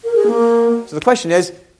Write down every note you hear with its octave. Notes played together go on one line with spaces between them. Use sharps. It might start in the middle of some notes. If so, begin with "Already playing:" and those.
A#4
G#4
A#3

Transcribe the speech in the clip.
So the question is